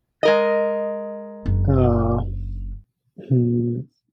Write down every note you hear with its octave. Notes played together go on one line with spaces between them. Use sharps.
G#3 A#4 D#5
F#1 D4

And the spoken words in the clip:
äh, hm,